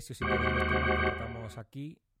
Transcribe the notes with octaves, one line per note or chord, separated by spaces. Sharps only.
D#2 G#3 F#4 G4 C5 F#5